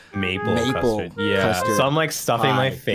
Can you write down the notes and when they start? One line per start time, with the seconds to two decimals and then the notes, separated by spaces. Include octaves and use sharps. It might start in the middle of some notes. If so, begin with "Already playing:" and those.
0.14 G4
0.35 G#4
1.18 A#4
1.60 C5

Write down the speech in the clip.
maple, maple custard. Yeah. custard. So I'm like stuffing my My face.